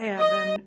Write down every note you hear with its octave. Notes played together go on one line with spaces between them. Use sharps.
D#5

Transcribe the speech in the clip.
även